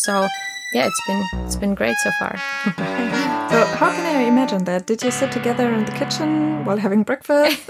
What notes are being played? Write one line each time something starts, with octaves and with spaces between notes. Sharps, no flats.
G#6
G5
B6
E6
A#5
B1
G#5
C#4
F#2
F#3 D4 A#4
A2
E2 G3 D#5
F3 D4
C#2 B3